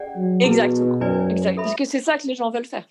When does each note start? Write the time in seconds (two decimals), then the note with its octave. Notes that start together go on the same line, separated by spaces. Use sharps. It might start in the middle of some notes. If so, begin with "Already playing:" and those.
Already playing: C#4 G#4 D5 F#5
0.16 F#3
0.44 B2 E4 G#4 B4
1.00 F#2 C#4 E4 B4 D5 G#5
1.57 A4 E5 B5